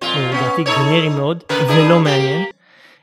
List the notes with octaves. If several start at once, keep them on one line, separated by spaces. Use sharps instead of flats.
F2 A#2 F4
B3 C#4
D#4 A4 C#5
C#3 A#4 B4
D4 E4 G#4
A#3 G4